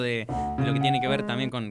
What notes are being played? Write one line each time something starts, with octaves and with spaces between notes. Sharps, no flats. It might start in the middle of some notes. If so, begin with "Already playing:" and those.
D2
C#3
F#5
G#3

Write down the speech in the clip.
de, de lo que tiene que ver también con,